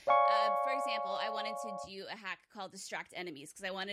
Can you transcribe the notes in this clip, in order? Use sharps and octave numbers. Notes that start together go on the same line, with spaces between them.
C#5 D5 F5 G#5 C#6